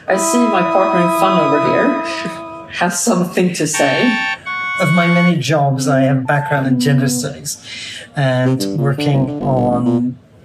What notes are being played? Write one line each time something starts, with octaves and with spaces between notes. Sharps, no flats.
E4 D#6
G5 A5 A#5 C#6 A6
F#5 C#6
C4
A5
B3
C3
G2
A#2
D3
G1
D3
G1
G1
A1
A#2